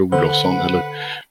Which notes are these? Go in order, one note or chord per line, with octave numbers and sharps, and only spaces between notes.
D3 B4 C5 F#5